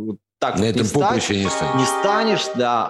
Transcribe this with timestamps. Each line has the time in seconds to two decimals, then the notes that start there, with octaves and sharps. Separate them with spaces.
1.45 C#4 G4 G#4 A#4 D#5 C#6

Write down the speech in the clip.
так На этом поприще не станешь. Не станешь, да.